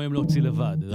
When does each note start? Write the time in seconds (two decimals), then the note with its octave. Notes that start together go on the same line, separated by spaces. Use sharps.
0.17 D4
0.23 E3
0.29 D#3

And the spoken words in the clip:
היום להוציא לבד. לא,